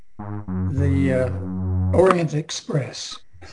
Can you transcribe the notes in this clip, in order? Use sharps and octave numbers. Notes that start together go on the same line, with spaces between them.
G#2
F#2
F#2